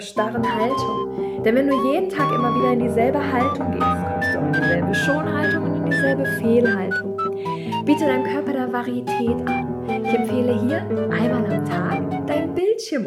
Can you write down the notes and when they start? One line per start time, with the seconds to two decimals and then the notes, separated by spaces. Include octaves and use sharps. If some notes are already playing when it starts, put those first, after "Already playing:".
0.16 B2 C6
0.37 C2
0.43 B5
0.51 A#5
0.57 G3 B5
0.70 C6
0.78 C2
0.97 G3
1.18 G3
1.38 C2
1.58 G3
1.71 C6
1.78 G3 C#6
1.99 G3
2.18 D#3 C#6
2.30 D6
2.39 F#2 C#6
2.59 G3
2.80 F#1
2.99 G3
3.21 F#2
3.40 G1 D6
3.61 F2
3.80 F2 D#6
4.02 G1
4.21 G1 A6
4.41 D3
4.53 G6
4.61 F2 G#6
4.82 F2
4.93 G#6
5.02 E3 G6
5.23 G#2
5.43 G3 G#6
5.63 E3
5.84 E3
5.91 A6
5.99 G#6
6.04 G3 A6
6.24 G#2 G#6
6.44 G#2
6.64 G3 G6
6.85 G3
6.91 F#6
7.05 G3
7.18 E6
7.25 G3
7.45 E3 B5
7.66 A2
7.72 A#5
7.86 G3 A#5
8.00 A5
8.06 G3
8.26 G3
8.46 B3
8.67 G3
8.86 B2
9.07 G3 G#5
9.27 E2
9.47 B2 G5
9.68 B2
9.88 A3 G5
10.04 A3 G5
10.15 F#5
10.29 G#2
10.49 G#2
10.69 G#2 C#5
10.90 A3
10.96 D5
11.10 E3
11.23 D#5
11.31 G#2
11.50 D3 E5
11.71 F3 F5
11.90 F#2 G5
12.11 F#2 F#5
12.31 F#2 E5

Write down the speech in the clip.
starren Haltung, denn wenn du jeden Tag immer wieder in dieselbe Haltung gehst, kommst du auch in dieselbe Schonhaltung und in dieselbe Fehlhaltung. Biete deinem Körper da Varietät an. Ich empfehle hier einmal am Tag dein Bildschirm